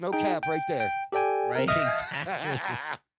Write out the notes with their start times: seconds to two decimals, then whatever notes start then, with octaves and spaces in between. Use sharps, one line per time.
0.13 D#4 G#4 G5
0.43 G5
0.80 G5
1.12 G4 A4 D5 G5 G#5
1.55 C4 A#4
1.68 D#5 E5 D#6 F6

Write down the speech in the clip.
No cap right there. Right? Exactly.